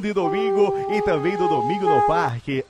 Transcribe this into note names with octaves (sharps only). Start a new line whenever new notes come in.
G4
G#4
G#4